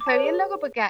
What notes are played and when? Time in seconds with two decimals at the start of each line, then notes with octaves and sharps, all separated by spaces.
0.01 D6
0.06 A5
0.12 C#5
0.18 B4
0.24 G#4